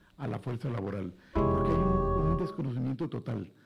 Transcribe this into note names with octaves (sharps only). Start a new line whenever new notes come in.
F1 E2 G#3 E4 G4 C#5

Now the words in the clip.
a la fuerza laboral, porque hay un, un desconocimiento total.